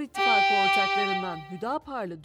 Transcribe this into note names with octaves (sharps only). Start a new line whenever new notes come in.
G4